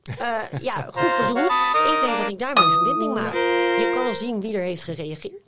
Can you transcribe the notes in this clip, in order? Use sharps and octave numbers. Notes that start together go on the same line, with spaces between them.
F4 C5 A#5
F#4 C#5 F5
A5 B5 D#6
D#4 A#4 D#6
A#3 D4 A#4
E3 D#6
A3
F4 A#4 C5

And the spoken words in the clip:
Eh, ja, goed bedoeld. Ik denk dat ik daarmee verbinding maak. Je kan zien wie er heeft gereageerd.